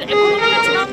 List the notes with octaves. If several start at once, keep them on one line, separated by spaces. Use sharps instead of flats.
G#4
A#4